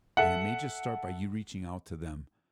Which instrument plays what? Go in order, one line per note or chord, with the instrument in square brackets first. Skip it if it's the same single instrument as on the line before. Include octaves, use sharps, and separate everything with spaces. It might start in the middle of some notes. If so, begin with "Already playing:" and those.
[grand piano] A4 E5 F#5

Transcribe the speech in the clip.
and it may just start by you reaching out to them.